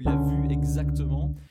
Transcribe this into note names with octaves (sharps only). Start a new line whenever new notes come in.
C#2 D3 A3 C#4